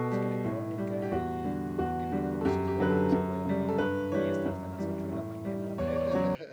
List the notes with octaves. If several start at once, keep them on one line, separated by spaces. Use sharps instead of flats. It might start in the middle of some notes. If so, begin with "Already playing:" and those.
Already playing: B2 A4
G3
A2
G3
G4
E2 F#4
D3 G3
E2 F#4
D3 G3
A4
F#2 G4
G4
D3 F#3 B4
A4
F#2
C#3 G3
A4
G2 B4
E3 G3 C#5
F#2
E3 G3
A2
G3
E2 C#5
D5
C#5
C#3 F#3 C#5